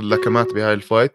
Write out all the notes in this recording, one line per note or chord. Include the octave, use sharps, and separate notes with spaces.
F#4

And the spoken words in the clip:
لكمات بهاي ال fight